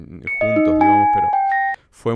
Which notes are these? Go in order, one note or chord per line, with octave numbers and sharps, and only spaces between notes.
C#7
D#5
D#4
G#5
G5
A#6